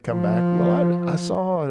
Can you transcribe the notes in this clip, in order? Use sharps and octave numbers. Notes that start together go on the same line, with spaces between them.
F3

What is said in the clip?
come back, Well, I, I saw